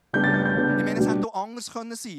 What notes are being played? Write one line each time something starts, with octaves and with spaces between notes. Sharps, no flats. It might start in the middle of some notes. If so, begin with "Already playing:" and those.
C#3 G3 B3 D4 G6
A6
G6
G6
C#3 G3 B3 D4
B2 G3 D4